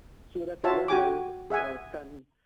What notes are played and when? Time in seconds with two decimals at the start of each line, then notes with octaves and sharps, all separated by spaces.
0.64 F4 F#4 C#5 E5 A5
0.88 F#4 G4 G#5 D6
1.50 G#4 E5 F#5 G#5